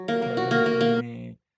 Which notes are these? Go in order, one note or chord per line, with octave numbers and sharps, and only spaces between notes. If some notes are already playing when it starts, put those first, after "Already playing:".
Already playing: F#3
A#3
A#3
F#4
A#3
A#3
A#3